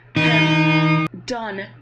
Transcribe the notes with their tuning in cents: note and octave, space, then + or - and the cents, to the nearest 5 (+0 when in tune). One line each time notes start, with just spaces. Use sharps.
D#3 +45 D#4 -25